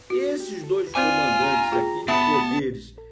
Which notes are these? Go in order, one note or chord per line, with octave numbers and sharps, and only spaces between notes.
F#4
C4 F4 C5 D5 G#5 D6
A#5
F4 G#4 G5
B3 E5 A5 B5